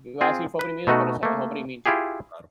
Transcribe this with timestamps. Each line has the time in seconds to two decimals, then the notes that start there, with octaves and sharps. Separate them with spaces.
0.21 C4 F4 G#4
0.59 B4
0.87 B2 A3 D#4 F#4
1.23 A3 A#3
1.86 E4 F4 G4 G#4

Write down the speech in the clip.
Iba a decir fue oprimido, pero se dejó oprimir. Claro.